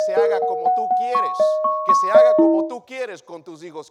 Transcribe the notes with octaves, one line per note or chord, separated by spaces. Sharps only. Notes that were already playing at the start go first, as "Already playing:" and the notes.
Already playing: D#5
A#4
F#5
F#5
F#5
C#6
D#5
C#6
C#6
D#5
E4